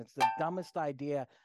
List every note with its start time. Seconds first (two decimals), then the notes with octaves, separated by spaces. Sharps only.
0.21 G5 A5